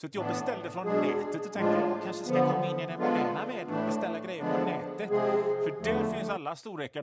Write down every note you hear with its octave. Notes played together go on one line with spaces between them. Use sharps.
A2 E3 B3 D4
B2 G#3 D4 G#4
A2 F3 G#3 D4 F4
D3 F3 B3
D3 G#3 B3 D4 F4
A2 E3 A3 D4
D3 F3 G#3 B3 D4
C3 F3 G#3 C4 G#4
E2 D3 F3 A3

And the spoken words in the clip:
Så att jag beställde från nätet och tänkte jag kanske ska komma in i den moderna världen och beställa grejer på nätet. För där finns alla storlekar.